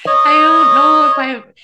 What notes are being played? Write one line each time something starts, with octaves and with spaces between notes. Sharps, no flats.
C#5 D#5